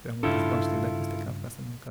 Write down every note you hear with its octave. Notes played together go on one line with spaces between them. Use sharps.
G2 C#3 D4 E4 F4 A4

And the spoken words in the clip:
prea multe zbași, te dai peste cap ca să nu, ca